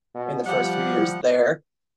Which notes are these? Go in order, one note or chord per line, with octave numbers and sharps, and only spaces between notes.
B2
F3 G3 F#5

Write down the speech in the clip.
in the first few years there.